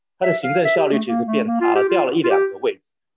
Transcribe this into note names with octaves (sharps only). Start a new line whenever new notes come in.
E5
F5
E5
G4
A3
A#3
A3
A#3
F4
G4
F4
F4
G4